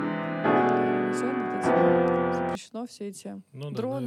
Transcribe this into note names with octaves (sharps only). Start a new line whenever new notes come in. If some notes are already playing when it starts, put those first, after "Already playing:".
Already playing: C3 E3 G#3 D4
B2 A3 D4 G#4
F2 C3 F3 B3